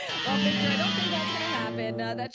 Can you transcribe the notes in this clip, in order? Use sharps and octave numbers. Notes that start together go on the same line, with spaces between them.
E3
D#3
G2 D3
G#2 D#3
A2 D3
D#3
E3
F3
F3
E3
F3
A#2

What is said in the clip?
Well, Victor, I don't think that's going to happen. Uh, that